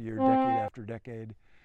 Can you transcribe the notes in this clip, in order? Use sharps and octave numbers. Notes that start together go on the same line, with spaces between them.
C4